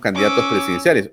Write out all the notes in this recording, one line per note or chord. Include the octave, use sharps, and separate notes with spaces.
C#4 D6 E6